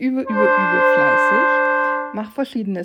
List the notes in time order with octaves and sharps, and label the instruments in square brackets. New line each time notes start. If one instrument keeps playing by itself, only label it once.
[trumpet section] D4 C5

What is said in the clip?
übe, übe, übe fleißig, mache verschiedene